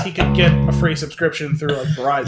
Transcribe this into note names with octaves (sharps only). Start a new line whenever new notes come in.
C#2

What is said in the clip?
he could get a free subscription through like Verizon.